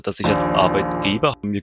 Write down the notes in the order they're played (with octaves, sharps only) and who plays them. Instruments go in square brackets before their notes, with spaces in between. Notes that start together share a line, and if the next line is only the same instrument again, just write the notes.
[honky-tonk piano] A#1 D#2 A#2 D5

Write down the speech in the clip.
dass ich als Arbeitgeber mir